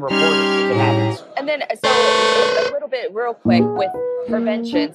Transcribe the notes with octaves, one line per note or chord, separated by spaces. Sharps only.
G3 C#4 D#4 G4 C6 F6 G#6
A2 G#4 A#5
A3 B4 C5
A#2
G#4
F#5
B4
A#3
D4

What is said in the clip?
report it if it happens. And then, so a little bit real quick with prevention.